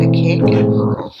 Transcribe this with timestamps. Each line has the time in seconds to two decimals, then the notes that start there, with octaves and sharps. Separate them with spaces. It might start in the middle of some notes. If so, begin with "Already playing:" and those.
Already playing: B2 E3 A3 C4
0.41 A2 G#3 C4